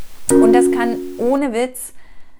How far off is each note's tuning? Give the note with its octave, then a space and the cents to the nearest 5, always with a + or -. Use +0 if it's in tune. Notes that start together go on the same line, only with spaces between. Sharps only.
C#4 +0 F#4 -40 A#4 +0